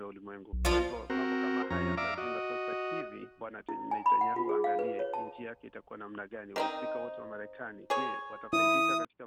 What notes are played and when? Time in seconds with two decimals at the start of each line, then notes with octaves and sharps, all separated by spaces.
0.53 B1
0.65 F3 D4 F4
1.10 C4 F#4 A#4
1.70 F2 C#4 A#5
1.98 D5 E5 F5 A#5 D6
2.18 F#4 D#5
3.69 E4
3.91 G#5
4.06 B5
4.21 F#5
4.36 F4
4.49 G#4
4.64 F5
4.79 B4
4.99 C#5
5.13 A5
6.56 D#3 C4 D#4
7.90 G#4 C#5
8.53 E4 D#6